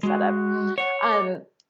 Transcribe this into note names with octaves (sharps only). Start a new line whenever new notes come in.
G#3 F#4
C#5 F#5
D6